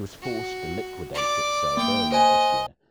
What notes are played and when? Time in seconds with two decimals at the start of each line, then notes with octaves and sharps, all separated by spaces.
0.22 F#4
1.14 D5 D6
1.77 A#3 G5
2.12 C5 D#5 G#5